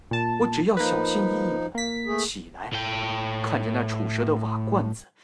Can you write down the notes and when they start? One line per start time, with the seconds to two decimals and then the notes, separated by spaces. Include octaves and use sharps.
0.11 A#2 A5
0.77 F3 A#3 D#4 B4
1.75 A#3 B6
2.07 A3 G#4
2.73 A2 G5